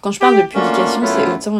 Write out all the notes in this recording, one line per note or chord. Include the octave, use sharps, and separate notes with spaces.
G4
A3 A#3 C#4 D4 F4 F#4
F#2 A3 B3 C#4 E4 F4